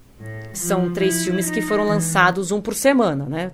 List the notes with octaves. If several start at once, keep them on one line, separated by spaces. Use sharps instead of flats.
A2
F3
F3 E4
D#4
E3